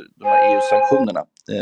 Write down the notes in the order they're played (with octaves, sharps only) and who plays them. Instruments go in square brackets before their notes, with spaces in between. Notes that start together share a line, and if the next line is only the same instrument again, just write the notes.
[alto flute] C5 [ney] G#5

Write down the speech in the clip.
de här EU-sanktionerna.